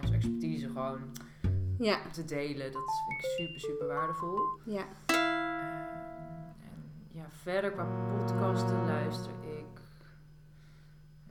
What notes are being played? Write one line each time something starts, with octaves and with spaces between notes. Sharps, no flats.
A1
A#3 F4
F#2
C6
A5
C#7
C5
F7
A4
B4
C#6
C6
C6
E4 F5
A#2 F#3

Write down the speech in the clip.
onze expertise gewoon Ja. te delen. Dat vind ik super, super waardevol. Ja. Ehm, en ja, verder qua podcasten luister ik.